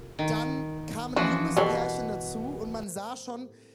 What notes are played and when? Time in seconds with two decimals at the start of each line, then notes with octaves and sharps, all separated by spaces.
0.19 D#3
1.16 E3 F3 C#4 F#4
1.57 B2 G3 A4 C#5